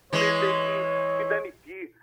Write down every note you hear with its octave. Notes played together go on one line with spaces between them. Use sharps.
E3 G#3 C#5